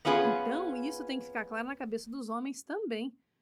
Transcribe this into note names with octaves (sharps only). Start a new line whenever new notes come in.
B3 C#4 F4 G#4 B4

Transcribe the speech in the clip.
Então, isso tem que ficar claro na cabeça dos homens também.